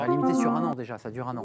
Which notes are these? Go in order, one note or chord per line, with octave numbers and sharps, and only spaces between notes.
F4
C4
A#3